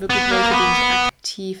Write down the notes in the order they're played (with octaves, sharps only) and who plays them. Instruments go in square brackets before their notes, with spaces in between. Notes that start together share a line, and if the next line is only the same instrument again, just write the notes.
[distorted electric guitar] B3
A#3
B3